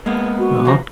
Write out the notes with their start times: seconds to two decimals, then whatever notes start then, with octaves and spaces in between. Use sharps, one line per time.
0.06 G#3 A#3 B3
0.39 F#4
0.65 C#3 F3 A#5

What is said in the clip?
Ja.